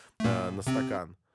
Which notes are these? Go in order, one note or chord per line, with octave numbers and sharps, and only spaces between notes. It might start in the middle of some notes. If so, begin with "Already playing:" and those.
A3
A#2 A#3
C3 C4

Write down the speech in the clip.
э, на стакан,